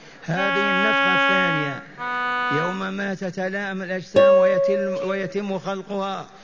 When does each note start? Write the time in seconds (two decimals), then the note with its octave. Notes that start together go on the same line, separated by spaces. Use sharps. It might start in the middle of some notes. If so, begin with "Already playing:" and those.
0.36 C#4
1.99 B3
4.16 C#5